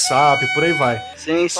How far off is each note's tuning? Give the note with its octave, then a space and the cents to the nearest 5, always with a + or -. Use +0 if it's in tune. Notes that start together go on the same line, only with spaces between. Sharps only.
F#5 +25